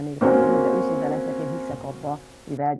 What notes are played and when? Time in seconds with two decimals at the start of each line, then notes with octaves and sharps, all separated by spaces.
0.21 A#3 C4 C#4 F#4